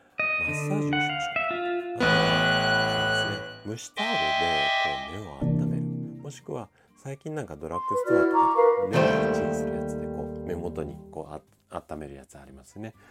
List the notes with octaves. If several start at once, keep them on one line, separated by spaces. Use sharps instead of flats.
D#5
D3
F#5
F5
E5
F4
A1 A2 B3 F#6
D#5 E5 G5 G#5 C6 D6
C3 E3 A#3 D4
C6
B4
E4 F#4 D5 F6
A#5 C#6 D6
A#4 B4 F5
D#2 D#3 G3 A3 C5 G5